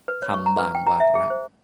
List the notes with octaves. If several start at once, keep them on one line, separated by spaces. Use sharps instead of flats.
B4
C#5
C#6
A#5
B4
G5
A#5
E5
G#4
C5